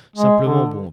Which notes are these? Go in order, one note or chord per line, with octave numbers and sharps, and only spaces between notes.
G#3
D3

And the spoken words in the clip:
Simplement, bon,